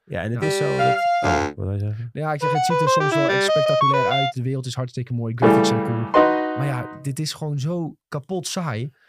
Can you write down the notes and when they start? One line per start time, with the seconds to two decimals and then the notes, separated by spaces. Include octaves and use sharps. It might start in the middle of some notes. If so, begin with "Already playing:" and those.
0.42 G3
0.79 F5
1.23 D2
2.43 B4
2.55 F#5
2.70 B4
2.87 C5
3.00 G4
3.12 E4
3.29 G3
3.49 D#5
3.66 D#5
3.81 C#6
3.94 B4
4.11 F5
5.42 C#3 E3 G3 A3
6.14 D#4 F#4 B4 D#5 C6